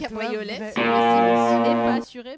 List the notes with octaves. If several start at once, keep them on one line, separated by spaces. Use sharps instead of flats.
A#2